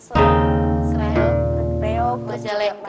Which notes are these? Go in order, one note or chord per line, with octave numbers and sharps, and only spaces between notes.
D#2 C#3 C4 D#4
A#2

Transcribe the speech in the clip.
selang, kreo, kreo, terus Majalengka,